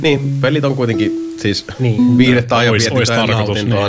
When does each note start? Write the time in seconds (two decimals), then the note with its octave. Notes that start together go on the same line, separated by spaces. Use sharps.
0.17 C#3
0.94 E4
1.98 B3